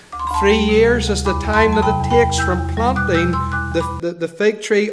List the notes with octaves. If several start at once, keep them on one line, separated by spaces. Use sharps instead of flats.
D2 D6
C6
B5
D2 A5 C6
G3
C3
D2
D2
E2 B5 D6
E2
A5 C6
F#3
A5
C3 G5 B5
E2
G5 B5
E2
E2 E6 G6
E2
G3
B2 D6 F#6
E2 E6 G6
E2 C6 E6
E2 D6 F#6
E2
B5 D6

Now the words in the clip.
Three years is the time that it takes from planting the, the, the fig tree